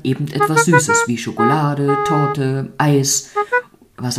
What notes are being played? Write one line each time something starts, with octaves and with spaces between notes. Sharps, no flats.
G#4
A#4
B4
A#4
G#4
G#4
G#4
B4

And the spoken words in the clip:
eben etwas Süßes wie Schokolade, Torte, Eis, was